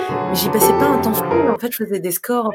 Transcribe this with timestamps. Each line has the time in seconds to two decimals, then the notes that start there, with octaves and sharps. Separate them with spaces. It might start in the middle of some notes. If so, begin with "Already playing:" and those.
Already playing: F#4 G#4
0.09 D3 F#3 A3
0.27 F2
0.45 D3 F#3 A3
0.61 F2 G4 A4
0.79 D3 F#3 A3
0.96 F#2
1.13 D3 F3
1.30 F#2 G#4 A#4